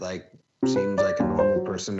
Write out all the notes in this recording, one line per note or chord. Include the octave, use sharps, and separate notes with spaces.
C3
B4
D5
D#2
C5
F#3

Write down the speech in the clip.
like seems like a normal person